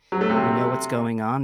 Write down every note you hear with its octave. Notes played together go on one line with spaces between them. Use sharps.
F#3
A3
C3